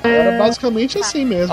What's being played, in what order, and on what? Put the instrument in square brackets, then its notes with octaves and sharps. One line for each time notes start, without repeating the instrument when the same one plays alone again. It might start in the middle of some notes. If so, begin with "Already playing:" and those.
[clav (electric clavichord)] A#3